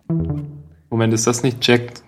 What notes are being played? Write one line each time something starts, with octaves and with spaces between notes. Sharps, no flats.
E3
E2
D3